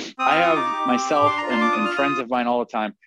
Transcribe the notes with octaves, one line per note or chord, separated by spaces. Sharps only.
C4 D#6
F6
F4
D#6
D#4 D6
G4
C4
G4
D4 C6
A#5
F4
C6
D4 D6
D#6
F4
F6
F4 D#6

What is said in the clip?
I have myself and, and friends of mine all the time.